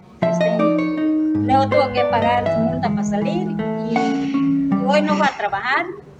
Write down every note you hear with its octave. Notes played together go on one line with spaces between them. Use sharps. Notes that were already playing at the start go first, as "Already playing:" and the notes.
F3 E5
D#5
D#4 D5
C#5
D#4
G#2
B3 C5
D5
G2
D#5
E3 E5
G#3
E3
A3
C#4 F#5
C#4
G3
G3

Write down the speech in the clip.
este, luego tuvo que pagar su multa para salir y, hoy no va a trabajar.